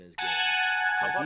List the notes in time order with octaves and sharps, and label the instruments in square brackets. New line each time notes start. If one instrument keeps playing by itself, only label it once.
[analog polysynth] F#5 G#5 A5